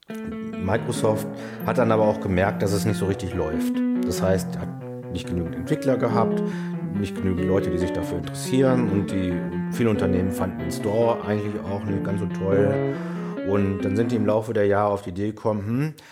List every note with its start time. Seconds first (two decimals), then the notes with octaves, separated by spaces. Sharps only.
0.10 A3
0.32 A3
0.53 A3
0.74 D#3
0.96 G#3 C#4
1.17 A#2
1.39 A3
1.60 F3
1.81 C#4
2.03 A3
2.25 A#2
2.46 F3
2.68 F3
2.89 F4
3.10 B2
3.31 F4
3.53 B3
3.75 B3
3.95 F#3
4.17 F3
4.39 C3
4.60 C3
4.81 B2
5.03 B2
5.24 B2
5.46 C3
5.67 C#4
5.88 C3
6.09 F3 G#3
6.31 F3
6.52 F3
6.73 E3
6.95 G3
7.17 A#3
7.38 D3 F#3
7.59 F#3
7.81 D4
8.02 C#3
8.24 C#3
8.45 F#3
8.66 D#3 F3
8.88 A3
9.09 C#4
9.31 F3
9.52 F3
9.73 A3
9.94 C#3 B3
10.16 A#2
10.38 A#2
10.59 C3 E4
10.80 E4
11.02 G#3
11.23 G#3
11.44 A2
11.67 A2
11.87 D3 F3
12.09 F3
12.30 F3
12.52 C#3 C#4
12.73 E4
12.94 F3
13.16 G#3
13.37 C#4
13.58 G#3
13.80 F#3 C4
14.02 B2